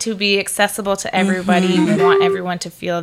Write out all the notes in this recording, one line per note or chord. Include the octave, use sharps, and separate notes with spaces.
F#3
D#4
G#3
G4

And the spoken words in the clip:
to be accessible to everybody. Mm-hmm. We want everyone to feel